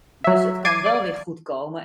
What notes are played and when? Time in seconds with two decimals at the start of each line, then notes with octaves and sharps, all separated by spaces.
0.24 F#3 E5
0.65 D6 G#6 A6 C7 D#7
0.86 D5